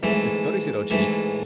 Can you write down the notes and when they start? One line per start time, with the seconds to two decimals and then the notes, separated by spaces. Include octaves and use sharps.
0.03 G#2 E3 A3
0.91 G#2 E3 A3